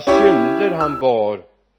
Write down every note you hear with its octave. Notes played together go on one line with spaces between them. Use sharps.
C#4 E4 G4 C#5
E6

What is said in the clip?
synder han bar